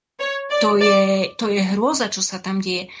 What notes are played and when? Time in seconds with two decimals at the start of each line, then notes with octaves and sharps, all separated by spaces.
0.19 C#5
0.50 D5
0.81 D5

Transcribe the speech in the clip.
To je, to je hrôza, čo sa tam deje.